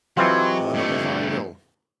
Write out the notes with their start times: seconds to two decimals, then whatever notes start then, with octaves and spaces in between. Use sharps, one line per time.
0.17 F2 C3 E3 F#3 C4 F4 D#5
0.74 G2 A3